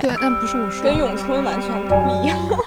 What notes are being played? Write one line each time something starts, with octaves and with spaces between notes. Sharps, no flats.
G3 C4 E6 D7
F#2 D5 G#5